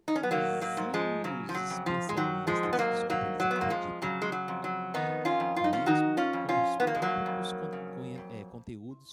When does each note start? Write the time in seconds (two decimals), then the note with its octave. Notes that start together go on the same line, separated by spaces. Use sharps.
0.08 D#4
0.16 C#4
0.23 B3
0.31 D#3 F#3 A#3
0.62 F#3 A#3
0.77 G#2
0.94 F3 G#3
1.24 C#3 F#3
1.49 F3
1.54 F#3
1.70 F2
1.86 F3
2.09 G#3
2.17 D#3 F#3
2.47 F3 G#3
2.63 G#2
2.73 B3
2.79 F#3 A#3
3.09 D#3 F#3 A#3
3.40 F#3
3.51 B3
3.56 F2
3.61 A#3
3.70 F3 G#3
4.02 C#3 F#3
4.22 G#3
4.32 F#3
4.48 F2
4.64 F#3
4.94 D#3 B3 D#4
5.25 C#4 F4
5.40 F2
5.56 F4
5.64 D#4
5.73 C#4 F4
5.86 D#3 D#4 F#4
6.17 C#4 F4
6.33 F2
6.49 C#4 F4
6.80 D#3 B3
6.87 A#3
6.95 G#3
7.02 F#3 A#3
7.26 F2
7.73 C#3
8.18 F2